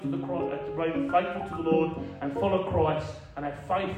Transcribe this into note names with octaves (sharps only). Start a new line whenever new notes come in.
C#3
G#4
C#4
F6
G5
D#6
F3
F#1
C#4
A#4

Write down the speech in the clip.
to the uh, to remain faithful to the Lord and follow Christ and have faith